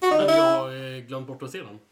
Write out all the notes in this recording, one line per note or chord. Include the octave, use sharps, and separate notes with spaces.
F#4
D#4
G3
E4